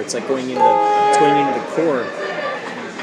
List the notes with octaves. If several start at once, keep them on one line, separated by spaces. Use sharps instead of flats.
G#4 C5 A5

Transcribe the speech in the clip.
It's like going into the it's going into the core,